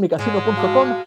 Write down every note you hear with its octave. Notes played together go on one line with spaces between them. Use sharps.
G#2 G#3 C#5
F#4 F5 A5 D6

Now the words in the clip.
micasino.com